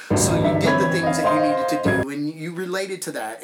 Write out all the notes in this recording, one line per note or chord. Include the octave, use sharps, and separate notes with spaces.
A1 D2 G2
G2 D3 D#4 E5
E3 C4 C#5 B5 G#6
D#5 F5
C5 D#5 F5 C6
A1 F#3 G#6